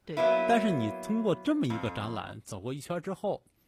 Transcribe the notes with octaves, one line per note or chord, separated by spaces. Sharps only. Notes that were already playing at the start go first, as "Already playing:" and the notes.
F#3 A#3 B3 E4
F2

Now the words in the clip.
对，但是你通过这么一个展览走过一圈之后，